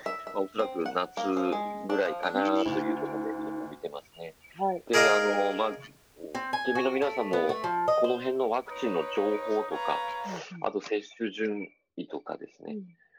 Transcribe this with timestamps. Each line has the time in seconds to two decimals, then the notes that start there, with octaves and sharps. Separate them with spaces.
0.06 E5
0.27 E5
0.59 C4
0.86 F#5
1.17 A#3
1.37 F3
1.52 G#3
1.90 D4
2.06 F3
2.23 D4
2.65 D2
4.94 G#4 A#4 D5 D#5 F5 A#5
6.35 C4
6.53 G#5
6.75 F#4
7.02 A3
7.33 B3
7.49 A3
7.64 F3
7.88 D#5
8.04 C5
8.68 D#4 B4 C#5
9.72 B4 C#5 F5 A#5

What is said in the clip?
まあ、おそらく夏ぐらいかなということで、ちょっと見てますね。はい。で、あの、まあ、県民の皆さんも、この辺のワクチンの情報とか、あと接種順位とかですね、